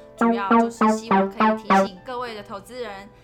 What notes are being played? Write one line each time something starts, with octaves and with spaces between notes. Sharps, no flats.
A#3
A#3
A3
G3
A3
G3